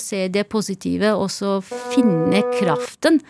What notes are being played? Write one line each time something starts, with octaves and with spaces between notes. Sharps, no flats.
B3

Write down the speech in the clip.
se det positive, og så finne kraften.